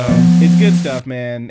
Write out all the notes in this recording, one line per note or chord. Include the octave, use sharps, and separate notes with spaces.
F3 B3